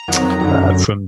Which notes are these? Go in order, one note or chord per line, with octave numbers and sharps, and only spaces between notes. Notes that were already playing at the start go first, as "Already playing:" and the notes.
Already playing: A#5
F2 D#3 F#3
F#2 D3 F#3 A#5